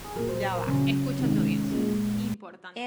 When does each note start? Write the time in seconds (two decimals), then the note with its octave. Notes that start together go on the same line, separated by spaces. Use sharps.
0.05 G#4
0.16 A#2 F#3 A#4
0.28 C5
0.47 C5
0.55 A#4
0.67 C#3 F#3 C#4
1.19 C3 D#3 G#3
1.72 A#2 G#3